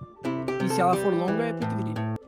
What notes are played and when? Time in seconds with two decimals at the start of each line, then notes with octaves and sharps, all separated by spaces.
0.25 C3 E4
0.48 G4
0.60 C3
0.70 A4
0.93 G3 G4
1.28 E3
1.62 A2
1.96 A2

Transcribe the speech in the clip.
E se ela for longa, é peito e virilha.